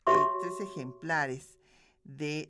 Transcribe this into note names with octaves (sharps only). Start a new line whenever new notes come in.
F#4 G4 C#5 E5 C6 C#6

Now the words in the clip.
eh, tres ejemplares de